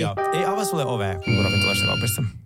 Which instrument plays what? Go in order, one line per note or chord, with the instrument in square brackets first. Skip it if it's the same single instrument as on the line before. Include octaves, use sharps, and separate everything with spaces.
[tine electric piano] G4 D#5 G5
[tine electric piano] G2 A#2 C#7 [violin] F6 D7